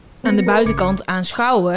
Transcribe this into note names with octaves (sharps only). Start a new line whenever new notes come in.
B3 C4 B4 A#6 C#7
A#4 B4 E5 B5
G#1 C#3 D6 G#6 C#7